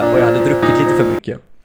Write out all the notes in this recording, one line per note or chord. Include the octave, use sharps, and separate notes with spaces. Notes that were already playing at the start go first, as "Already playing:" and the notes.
Already playing: A#2 D4
F3
F3
A#2 D#4
F3